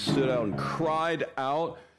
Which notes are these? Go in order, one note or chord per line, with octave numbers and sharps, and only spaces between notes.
G#1 D2 C#3 E3
C#2